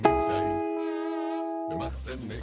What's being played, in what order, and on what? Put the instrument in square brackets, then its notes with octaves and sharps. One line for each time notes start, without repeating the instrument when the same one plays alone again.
[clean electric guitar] E4 G#4